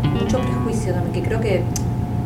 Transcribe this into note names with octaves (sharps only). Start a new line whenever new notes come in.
D3
A#3
A2
B2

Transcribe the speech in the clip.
Mucho prejuicio también, que creo que